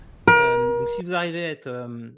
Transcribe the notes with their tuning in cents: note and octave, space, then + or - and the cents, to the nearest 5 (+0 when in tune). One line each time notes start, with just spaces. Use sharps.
A#4 +35